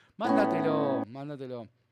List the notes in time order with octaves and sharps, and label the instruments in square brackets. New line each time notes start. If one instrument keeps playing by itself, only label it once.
[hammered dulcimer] A2 B3 C#4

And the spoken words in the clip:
Mándatelo, mándatelo.